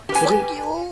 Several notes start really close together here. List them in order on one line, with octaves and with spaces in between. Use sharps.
G4 B4 G#5